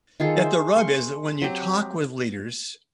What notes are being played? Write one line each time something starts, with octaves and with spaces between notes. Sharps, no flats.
D#3 F4 G#4 A4
C5 E5
C6 C#6
F#3 C4 G4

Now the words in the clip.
Yet the rub is that when you talk with leaders